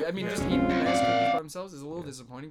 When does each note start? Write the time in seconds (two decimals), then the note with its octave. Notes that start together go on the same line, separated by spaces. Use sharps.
0.19 G#3
0.38 F1 D2 F#3 C#4
0.50 C4 C#4 F4
0.70 D2
0.86 G#2 D5 F5 F#5
1.02 A#2